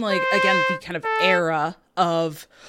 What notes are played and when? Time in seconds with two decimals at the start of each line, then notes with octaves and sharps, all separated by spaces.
0.11 C5
1.04 A4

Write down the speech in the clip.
like, again, the kind of era of